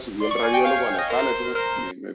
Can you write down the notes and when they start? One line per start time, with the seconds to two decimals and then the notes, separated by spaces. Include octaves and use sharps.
0.20 D5 C6
0.31 C#6
0.43 G#5
0.54 G5
0.65 C#5 F5
0.99 D#5
1.10 A#4 C5
1.55 A#4 C5